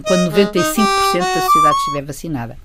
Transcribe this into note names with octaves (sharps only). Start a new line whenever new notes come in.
D#5
G#3
D#4
G4
F#4
D6
C#6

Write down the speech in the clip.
quando 95% da sociedade estiver vacinada.